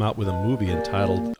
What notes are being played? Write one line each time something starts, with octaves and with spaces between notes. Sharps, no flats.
F4 B4 D#5 A5
A#3 F4 G4 D5 G#5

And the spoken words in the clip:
out with a movie entitled